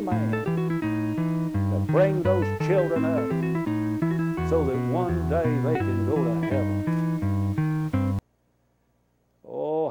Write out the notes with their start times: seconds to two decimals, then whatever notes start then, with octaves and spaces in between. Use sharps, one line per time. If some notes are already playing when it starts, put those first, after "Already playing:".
Already playing: D#4
0.12 A2
0.33 A4
0.46 E3 G4
0.58 F#4
0.70 E4
0.82 A2 D#4
1.18 E3
1.54 G2
1.89 D#3
2.25 G2 B4
2.42 A4
2.60 D#3 A4
2.78 G4
2.96 A2 C4
3.18 A4
3.30 E3 G4
3.43 F#4
3.55 E4
3.66 A2 D#4
4.02 E3 E4
4.11 F#4
4.19 E4
4.37 E2 F#4
4.74 B2
5.09 E2
5.44 B2
5.75 F#4
5.80 G2 E4
6.16 E3
6.43 E4
6.51 G2 D#4
6.87 E3
7.22 G2
7.58 D#3
7.93 G2 C4